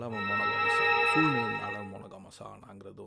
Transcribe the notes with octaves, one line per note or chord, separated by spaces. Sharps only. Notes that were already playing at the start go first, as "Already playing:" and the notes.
G#4 A#4 E6 A#6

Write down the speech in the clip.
அவன் மோனகாமஸாக இருந்தான் சூழ்நிலையினால மோனகாமஸாக ஆனாங்கிறது